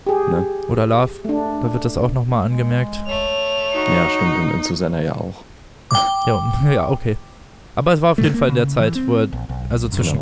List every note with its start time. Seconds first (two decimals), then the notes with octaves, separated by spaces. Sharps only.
0.07 G4 G#4
1.25 A3 D4
2.43 G#3
3.07 A3 C#5 F7
3.75 D#4 F#4
5.91 G5 D6
8.18 A3
8.34 A#3
8.49 C#3
8.80 E3
8.95 C4
9.33 A#1
9.49 B1
9.92 F#2